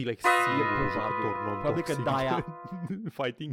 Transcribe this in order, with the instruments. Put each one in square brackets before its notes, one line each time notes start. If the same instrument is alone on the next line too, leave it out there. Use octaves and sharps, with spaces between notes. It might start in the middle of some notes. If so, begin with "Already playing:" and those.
[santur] F4 B4 D#5 E5